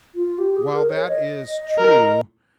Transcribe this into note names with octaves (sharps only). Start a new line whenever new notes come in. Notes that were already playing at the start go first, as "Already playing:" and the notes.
F4
G4
G#4
A#4
C#5
D#5
A#4